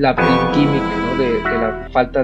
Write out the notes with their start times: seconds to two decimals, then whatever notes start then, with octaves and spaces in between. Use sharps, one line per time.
0.17 A#1 F2 E3 B3 G4 G#5 C#6
0.47 G#3 E4
1.45 F#4 E5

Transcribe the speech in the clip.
el gimmick ¿no? de, la falta